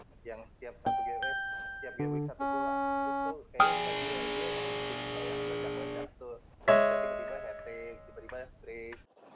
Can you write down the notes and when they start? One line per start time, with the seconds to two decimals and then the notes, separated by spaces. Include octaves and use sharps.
0.86 G5
1.23 G6
1.99 D3
2.39 C#4
3.60 D4 G#4 G5 D#6 F6
6.68 G#3 C#5 E5